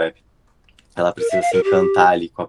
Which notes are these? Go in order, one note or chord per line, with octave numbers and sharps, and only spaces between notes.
A#4
E5
F5
A#4
G4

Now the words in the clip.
app ela precisa se encantar ali com a